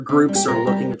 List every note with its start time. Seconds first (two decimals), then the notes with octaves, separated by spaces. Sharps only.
0.09 C3
0.28 G3
0.35 G4
0.47 C3 A#4
0.67 G3 G4